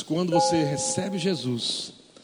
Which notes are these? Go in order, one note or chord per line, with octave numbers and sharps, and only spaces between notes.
C5 G#5